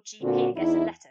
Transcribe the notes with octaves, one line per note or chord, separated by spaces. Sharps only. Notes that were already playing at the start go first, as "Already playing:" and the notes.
A#2 D3 C4 F#4
E2 D#4 E4